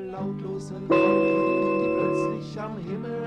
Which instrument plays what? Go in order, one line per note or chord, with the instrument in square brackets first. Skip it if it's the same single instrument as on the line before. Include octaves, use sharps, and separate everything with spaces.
[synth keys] E4 F#4 B4 C#5 C6 E7